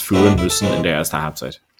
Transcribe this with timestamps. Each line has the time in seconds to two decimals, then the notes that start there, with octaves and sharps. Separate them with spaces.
0.13 A2 E3 G#3 B3 E4
0.25 D4
0.38 E4
0.50 A4
0.62 C3 E3 G#3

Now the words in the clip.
führen müssen in der ersten Halbzeit.